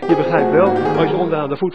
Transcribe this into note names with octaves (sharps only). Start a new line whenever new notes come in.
G4
C4 G#4
F3
A3 F#4
G#2
A#3 F#4
G4
D#3 G#4
G3 A#4